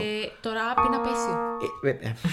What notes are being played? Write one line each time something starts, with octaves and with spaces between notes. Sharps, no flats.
A#3 A5 C#6 D#6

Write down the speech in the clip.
Ε, το rap είναι απέσιο. Ε, ε, ε,